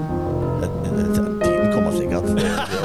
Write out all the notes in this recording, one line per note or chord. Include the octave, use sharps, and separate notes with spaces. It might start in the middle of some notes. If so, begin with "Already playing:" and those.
Already playing: D#3
F2
F1
F1
F1
G#1
G#3
G#3
G#3
F3 D#5
G#3
G#3
F3
F2
G#3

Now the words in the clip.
Eh, Tiden kommer sikkert. Det-